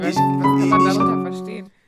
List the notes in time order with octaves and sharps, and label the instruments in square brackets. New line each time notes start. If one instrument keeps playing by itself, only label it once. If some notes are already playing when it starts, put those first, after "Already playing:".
Already playing: [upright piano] F#3
C#3 A5
C#3 B5
F#3 C#6
F#3 D6